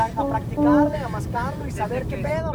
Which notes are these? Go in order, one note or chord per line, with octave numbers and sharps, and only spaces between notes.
C#4
D4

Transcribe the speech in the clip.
a practicarle, a mascarlo y saber qué pedo.